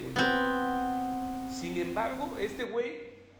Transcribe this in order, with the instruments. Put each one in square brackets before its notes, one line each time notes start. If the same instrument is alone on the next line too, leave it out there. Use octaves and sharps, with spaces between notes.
[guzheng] B3 C4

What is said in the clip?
güey, ¿no? Sin embargo, este güey